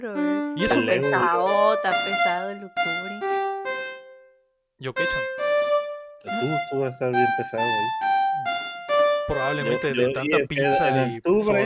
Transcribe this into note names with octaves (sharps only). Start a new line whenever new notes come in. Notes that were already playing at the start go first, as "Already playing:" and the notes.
D4
C5
C5
D5
F5
F5
G4
C5
C5
D5
F5
G5
A5
G5
F5
D5
C5
G5